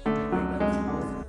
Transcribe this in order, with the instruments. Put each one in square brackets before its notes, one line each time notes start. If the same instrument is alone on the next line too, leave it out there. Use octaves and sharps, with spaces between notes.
[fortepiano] D3 A3
F2 F#3
F2 G#3
D3